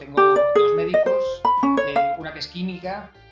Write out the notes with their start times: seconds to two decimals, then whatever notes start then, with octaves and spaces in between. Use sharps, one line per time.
0.17 G4
0.36 D5
0.55 G#4
0.94 D#5
1.06 C5
1.45 B5
1.63 C#4
1.77 C#5
1.96 F5